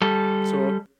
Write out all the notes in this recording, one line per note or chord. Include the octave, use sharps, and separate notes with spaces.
G3 A4